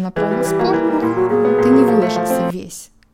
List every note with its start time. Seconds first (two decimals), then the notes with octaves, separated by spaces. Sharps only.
0.16 E3 G#4
0.27 B4
0.31 G3
0.38 B4
0.46 E3 G4
0.59 A#3 F#4
0.70 E4
0.73 E3
0.81 E4
0.88 G3 D#4
1.02 A#2 E4
1.16 F#3 F#4
1.30 A#2 G#4
1.45 B3
1.59 A#2
1.72 F#3
1.88 F3
2.02 A3
2.16 F3
2.30 C4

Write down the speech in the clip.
направил в спорт, ты не выложился весь.